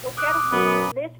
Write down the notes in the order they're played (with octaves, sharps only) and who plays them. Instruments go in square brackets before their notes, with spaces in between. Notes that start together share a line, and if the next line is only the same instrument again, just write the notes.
[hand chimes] D6 D#6 F#6
[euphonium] F#2 [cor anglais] B3